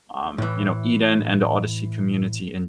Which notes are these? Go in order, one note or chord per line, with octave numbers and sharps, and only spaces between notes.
A2 E3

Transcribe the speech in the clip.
um, you know EHDEN and the OHDSI community in